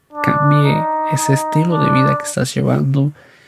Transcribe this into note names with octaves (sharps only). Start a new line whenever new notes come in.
D4
D#4
D#4
D4